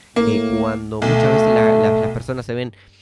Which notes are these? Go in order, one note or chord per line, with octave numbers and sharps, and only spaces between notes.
A2 A#3
B1 A3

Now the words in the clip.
que cuando muchas veces las personas se ven